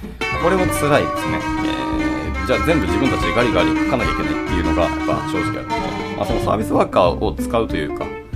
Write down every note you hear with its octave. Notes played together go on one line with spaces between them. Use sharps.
F#4
D#4
D4
F#4
F#4
D#4
D#4
F#4
D#4
D4
C4
C4
D4
D#4
F#4
F#4
D#4
D#4
D4
C4
D4
D#4
D#4
D#4
F#4
D#4
C4
A3
F#3
G3
F#3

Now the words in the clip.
これも辛いですね。え、じゃあ全部自分たちでガリガリ書かなきゃいけないっていうのがやっぱ正直あるので、まあ、そのサービスワーカーを使うというか、